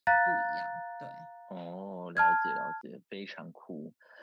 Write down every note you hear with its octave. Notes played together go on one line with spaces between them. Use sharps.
F5 A#5 F#6 A6
A5 F6 G#6